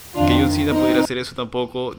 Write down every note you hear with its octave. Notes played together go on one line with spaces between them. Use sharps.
F2 D#3 D4 F4
C4 D#4